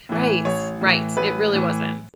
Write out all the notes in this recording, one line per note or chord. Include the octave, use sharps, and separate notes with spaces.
A2 E3
A1 C#5
A2 E3
A1 B4
A2 E3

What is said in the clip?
Right. Right. It really wasn't.